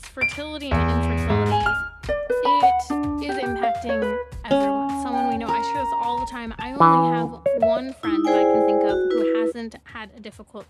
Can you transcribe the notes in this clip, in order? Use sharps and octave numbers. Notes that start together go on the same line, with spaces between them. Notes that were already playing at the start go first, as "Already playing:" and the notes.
D7
E2
G#2
G#5
F6
D5
B4
B5
F#5
D4
G4
G4
F5
C#5
B4
C#4
G5
A#4 A#5
A5
E3
C#5
E5
D#4 E4
E4 G#4 C5 D5 G5 G#5
F#4
E4 B4